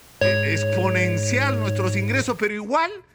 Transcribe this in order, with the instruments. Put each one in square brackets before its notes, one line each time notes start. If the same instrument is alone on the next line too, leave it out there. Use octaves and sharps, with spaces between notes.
[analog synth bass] G#2 [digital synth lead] C#5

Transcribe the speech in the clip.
exponencial nuestros ingresos, pero igual